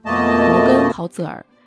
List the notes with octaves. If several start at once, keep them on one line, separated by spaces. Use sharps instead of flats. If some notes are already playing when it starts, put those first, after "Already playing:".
F2 B2 A3 A#3 D#5 A5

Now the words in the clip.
摩根·豪泽尔，